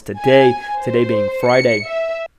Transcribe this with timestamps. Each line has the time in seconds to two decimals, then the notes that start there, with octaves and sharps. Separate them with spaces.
0.18 G#5
0.78 C5
1.47 C#7
1.85 E5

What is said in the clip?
today, today being Friday.